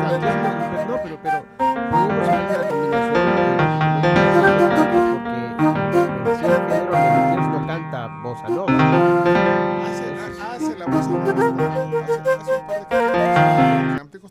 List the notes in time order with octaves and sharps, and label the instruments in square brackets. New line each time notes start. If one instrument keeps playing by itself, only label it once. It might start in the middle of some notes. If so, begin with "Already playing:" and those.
Already playing: [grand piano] D#3 F3
[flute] C5
[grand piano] A#3
[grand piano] G3 [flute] F5
[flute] G5
F5
D#5
D#5
G5
[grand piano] C4 [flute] A#5
[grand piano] A#3
[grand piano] D#3 [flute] A#5
[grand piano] G3
F3
[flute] F5
[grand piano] G3
[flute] D#5
C5
D#5
A#4
[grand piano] A#3
F3
G3
F3
D#3
D#3
F3
G3
F3
[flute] F4
G4
[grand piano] G3
[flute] F4
[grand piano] A#3
[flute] D#4
[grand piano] A#3 [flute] F4
[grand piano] A#3
[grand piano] D#3 [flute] D#4
[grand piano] G3
[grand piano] C4 [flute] F4
[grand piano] G3
[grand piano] A#3 [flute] A#4
[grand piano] F3 [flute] D#5
[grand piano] G3 [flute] C5
[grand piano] F3 [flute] D#5
[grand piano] D#3 [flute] F5
[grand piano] D#3
C3
D#3
[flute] F4
[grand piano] C3 [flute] D#4
[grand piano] D#3
[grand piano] F3 [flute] F4
[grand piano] F3
G3
F3
[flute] D#4
[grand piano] C3
[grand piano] D#3 [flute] D#4
[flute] F4
[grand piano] F3
[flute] G4
[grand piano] C3 [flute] G4
[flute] A#4
[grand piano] D#3 [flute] A#4
[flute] C5
A#4
A#4
C5
C5
D#5
[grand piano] A#3 [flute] C5
[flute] A#4
C5
[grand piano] F3
[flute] D#5
F5
[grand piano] D#3
C3